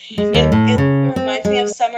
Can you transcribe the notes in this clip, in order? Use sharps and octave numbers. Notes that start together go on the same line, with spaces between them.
G#3
D#2
A2
C#3
C4
G#3